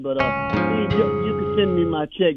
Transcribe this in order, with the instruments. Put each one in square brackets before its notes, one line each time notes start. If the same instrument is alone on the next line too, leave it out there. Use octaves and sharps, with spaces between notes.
[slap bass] D1 C#2 [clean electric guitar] C#4
[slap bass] E2 B3 D4 [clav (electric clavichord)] G#2 F3
[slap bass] F2 C#3 G3 [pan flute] G#4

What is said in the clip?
but uh, Steve, you, you can send me my check,